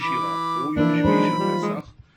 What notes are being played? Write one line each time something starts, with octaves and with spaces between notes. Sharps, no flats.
E3 B5 D6
E3 F3 A#3 D4 E4 D5
F#3 G#3 D#4 C5 B5
G3 F4
G#3